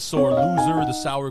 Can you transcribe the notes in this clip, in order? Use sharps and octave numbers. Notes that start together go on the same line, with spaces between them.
C4 C#5
D#5
F5
D#4 G#5
F#5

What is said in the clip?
sore loser, the sour